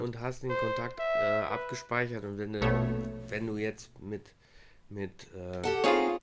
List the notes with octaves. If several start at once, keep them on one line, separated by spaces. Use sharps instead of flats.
C5
E5
B4
A#1 B2 A3 C#5
G4 A4 F#5
C4 D#4 F4 G#4 C#5 F5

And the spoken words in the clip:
und hast den Kontakt äh, abgespeichert und wenn du, wenn du jetzt mit mit äh,